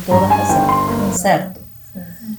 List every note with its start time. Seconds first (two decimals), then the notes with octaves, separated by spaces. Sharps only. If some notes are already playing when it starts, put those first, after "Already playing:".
0.11 G2 A#5
0.30 G#5
0.49 G1 G5
0.69 C6
0.88 A#3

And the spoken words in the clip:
toda a razão, uhum. certo?